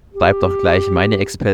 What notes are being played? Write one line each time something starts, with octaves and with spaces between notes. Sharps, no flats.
G4